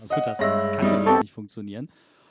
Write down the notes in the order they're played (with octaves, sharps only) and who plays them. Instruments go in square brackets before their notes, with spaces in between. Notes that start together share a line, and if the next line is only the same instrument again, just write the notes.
[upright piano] D#5 F#5
[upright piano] G2 G#3 A#6 [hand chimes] C#5 E5 E6
[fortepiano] G3 D#4 E4
[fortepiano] B3 C4 G4 [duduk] A4 [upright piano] C#6